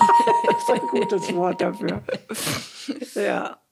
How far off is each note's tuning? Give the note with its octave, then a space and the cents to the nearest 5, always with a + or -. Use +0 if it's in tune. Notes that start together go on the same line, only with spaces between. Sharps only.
A#5 +15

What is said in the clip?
das ist ein gutes Wort dafür. ja.